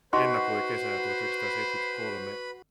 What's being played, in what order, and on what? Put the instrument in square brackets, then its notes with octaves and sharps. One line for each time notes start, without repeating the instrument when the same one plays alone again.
[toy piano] D#4 D#5 C6 [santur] F#4 [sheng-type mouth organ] B4 B5 [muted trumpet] C5